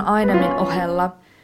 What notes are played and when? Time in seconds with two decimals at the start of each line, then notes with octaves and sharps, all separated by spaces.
0.23 B4
0.29 B3
0.34 F4
0.39 C#4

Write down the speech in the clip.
Ainemin ohella–